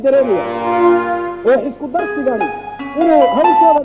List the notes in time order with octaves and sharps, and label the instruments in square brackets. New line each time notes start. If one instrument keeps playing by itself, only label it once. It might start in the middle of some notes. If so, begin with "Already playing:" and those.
[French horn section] G2 A#2
[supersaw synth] F4
[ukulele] G#4
G#5
C#4
F5
B5
A5